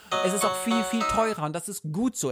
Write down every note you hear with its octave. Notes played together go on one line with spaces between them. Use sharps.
F#3 D#5
F#3 C#6
F#3 F#5
D#4 E5